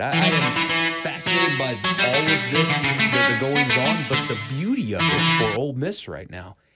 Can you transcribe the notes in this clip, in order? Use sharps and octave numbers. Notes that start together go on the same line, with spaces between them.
E3
F#3
E3
D3
E3
E3
F#3
F#3
G3
A3
G3
E3
D3
C#3
A3
C#4
B3
A3
A3
D3
E3
D3
E3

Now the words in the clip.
I, I am fascinated by all of this, the, the goings on, but the beauty of it for Ole Miss right now